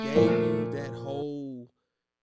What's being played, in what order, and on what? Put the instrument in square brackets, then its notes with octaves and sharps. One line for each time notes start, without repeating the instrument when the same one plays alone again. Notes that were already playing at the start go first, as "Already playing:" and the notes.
Already playing: [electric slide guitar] A3
[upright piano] A#2 F3 A#3